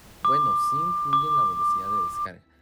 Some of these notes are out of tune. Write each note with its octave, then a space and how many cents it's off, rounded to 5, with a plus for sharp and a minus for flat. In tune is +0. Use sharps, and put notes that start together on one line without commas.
D6 +20
D6 +15